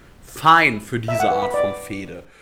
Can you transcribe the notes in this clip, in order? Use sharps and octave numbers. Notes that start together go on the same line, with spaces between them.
E5
F#5
B4
B5
D5